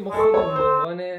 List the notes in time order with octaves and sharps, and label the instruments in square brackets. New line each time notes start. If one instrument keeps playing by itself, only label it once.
[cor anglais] G#3 [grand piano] A4
[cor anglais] A3
[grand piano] C#5
[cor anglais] C4
[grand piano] C5